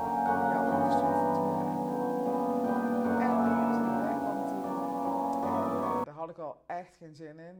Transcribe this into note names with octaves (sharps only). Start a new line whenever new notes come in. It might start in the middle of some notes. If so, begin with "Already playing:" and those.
Already playing: F#2 D3 F#3 A#3 C#4 G5
F#2 D3 A#3 C#4 F#5
G2 E3 B3 D4 G5
G2 E3 B3 D4 A#5
D3 F#3 C#4 E4
D3 F#3 C#4 E4 G5
A#2 G3 B3 D4
A#2 G3 B3 D4 G5
F#2 D3 A#3 E4 F#5
D5
E5
F#2 D3 A#3 E4 F#5
C#3 G3 B3 E4 G5
C#3 G3 B3 E4 F#5
E5
A#2 F#3 C#4 E4 D5
A#2 F#3 C#4 E4
G2 F#3 B3 D5
E5
D5
F#3 B3 C#5